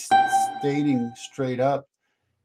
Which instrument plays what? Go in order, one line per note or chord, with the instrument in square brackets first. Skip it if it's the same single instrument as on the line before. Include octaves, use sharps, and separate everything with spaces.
[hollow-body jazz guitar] G5